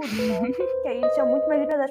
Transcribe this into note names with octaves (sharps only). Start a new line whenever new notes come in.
B4
C5
D#5